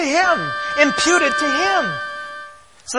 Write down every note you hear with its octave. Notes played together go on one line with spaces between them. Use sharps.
D5 G6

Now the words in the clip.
Him, imputed to Him. So